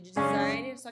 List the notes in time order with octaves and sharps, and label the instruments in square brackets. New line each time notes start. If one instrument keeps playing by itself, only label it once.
[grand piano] F#2 C#3 G#3 D4 G#4 [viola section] C#4